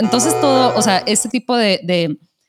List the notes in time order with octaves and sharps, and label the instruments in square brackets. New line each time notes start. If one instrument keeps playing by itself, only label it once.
[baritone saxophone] B2
[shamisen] G#3 F#4 A4
B4 C#5 E5
B3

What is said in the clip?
Entonces todo, o sea, este tipo de,